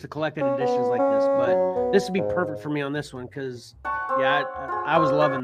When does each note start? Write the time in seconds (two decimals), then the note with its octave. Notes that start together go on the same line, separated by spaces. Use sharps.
0.41 C#4
0.60 B3
0.98 C#4
1.47 F#3
1.76 B3
2.18 G#2
2.42 G#2
3.84 F#5 A5 C#6
4.09 C4
4.29 C#5
4.68 F4 G#4
4.95 C4 D#5
5.21 F4 C#5